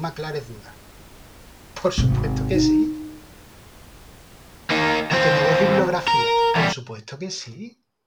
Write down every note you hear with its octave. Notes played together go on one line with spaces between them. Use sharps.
G#1 C3
D#4
A#3 D#4
D#2 C4
A#4
E2 G3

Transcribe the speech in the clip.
me aclares dudas. Por supuesto que sí. ¿Y que me des bibliografía? Por supuesto que sí.